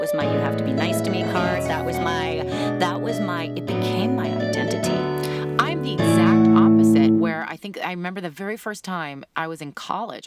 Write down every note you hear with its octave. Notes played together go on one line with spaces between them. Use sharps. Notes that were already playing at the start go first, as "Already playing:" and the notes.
Already playing: D5
A2 E3 G#3 B3
E5
E5
F#5
E5
E2 B2 F#3 C#4 E5
F#5
F#5
B2 G#3 D4
E5
A2 F#3 B3 D4
E5
D5
A4
E5
D2 D3 F#3 B3 E5
A2 E3 A3 E4 D5
F#5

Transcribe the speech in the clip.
was my you have to be nice to me oh, card. Oh, that was funny. my, that was my, it became my identity. I'm the exact opposite where I think I remember the very first time I was in college.